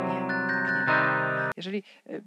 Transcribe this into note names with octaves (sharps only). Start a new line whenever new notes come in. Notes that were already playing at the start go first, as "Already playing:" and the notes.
Already playing: C2 C3 F#3
A#5
F#6 A6
G6 A#6
F#6 A6
C3 D#3 G3 C4 D#4 F#6 A6